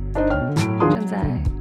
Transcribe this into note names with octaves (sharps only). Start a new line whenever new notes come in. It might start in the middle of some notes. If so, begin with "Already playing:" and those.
D4 D#4 C5 D#5
C#5 G5 F6
A2 D7
D#2 F3 D4 G#4 C6 D#6